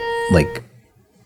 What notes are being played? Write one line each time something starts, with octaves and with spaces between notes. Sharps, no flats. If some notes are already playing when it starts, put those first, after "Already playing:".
Already playing: A#4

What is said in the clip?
like